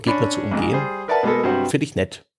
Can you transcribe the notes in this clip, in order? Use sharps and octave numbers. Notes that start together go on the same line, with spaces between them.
C#4 D4 C#5 B5
A1 F2 G#3
G3 G#4 C5
A#4 B4 D5 E5 F#5 A5
B2 G#3 A#3 B3 A4
G2 C3 F#3 F#4 C5 F#5